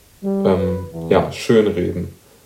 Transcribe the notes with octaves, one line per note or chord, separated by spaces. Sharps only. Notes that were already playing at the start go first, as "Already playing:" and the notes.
G3
B4
E2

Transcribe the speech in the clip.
ähm, ja, schönreden.